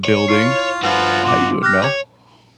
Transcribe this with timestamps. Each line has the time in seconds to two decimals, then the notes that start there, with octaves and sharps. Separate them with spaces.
0.05 C#5
0.28 E4 F4 C#6 C7
0.83 G2 F3 F4 F#4 B4
1.24 F#4 C6 D6
1.63 G4 F6 F#6 A#6
1.84 C#5 G#6